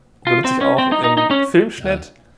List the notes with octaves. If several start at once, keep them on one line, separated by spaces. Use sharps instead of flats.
F4
C4
C#4
C4
D#4
D#4
D#4
C#4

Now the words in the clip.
benutze ich auch im Filmschnitt